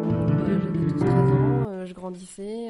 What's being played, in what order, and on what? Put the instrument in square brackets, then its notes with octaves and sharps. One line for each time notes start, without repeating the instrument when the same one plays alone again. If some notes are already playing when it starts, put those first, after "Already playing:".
Already playing: [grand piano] E3 A3 D4 A4
[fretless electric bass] A#2
D3
F3
G3
E3
D3
[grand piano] C2 C3 G3 [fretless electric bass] F3
[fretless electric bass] D3